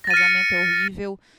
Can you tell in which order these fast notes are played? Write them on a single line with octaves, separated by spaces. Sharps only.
A#6 A6 D#7 F6 C#7